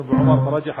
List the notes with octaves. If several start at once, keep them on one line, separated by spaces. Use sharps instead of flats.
C4
C#3
C3